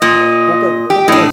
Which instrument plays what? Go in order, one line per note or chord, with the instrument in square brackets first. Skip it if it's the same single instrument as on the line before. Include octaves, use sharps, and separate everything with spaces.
[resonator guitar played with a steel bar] A#2 [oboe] D#5
[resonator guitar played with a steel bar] G4
[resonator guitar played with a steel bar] A2 D4 [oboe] D#5